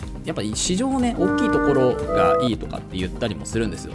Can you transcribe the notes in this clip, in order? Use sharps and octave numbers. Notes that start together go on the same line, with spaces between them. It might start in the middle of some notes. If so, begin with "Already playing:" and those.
D4 A#4
A4 D5
E4 B4 E5 D#6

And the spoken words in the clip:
やっぱり市場ね大きいところがいいとかって言ったりもするんですよ。